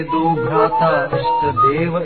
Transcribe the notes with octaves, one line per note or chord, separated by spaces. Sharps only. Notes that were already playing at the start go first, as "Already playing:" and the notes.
B5
G#5
A#4
A4
A5
C5
C#5
A#5
D#6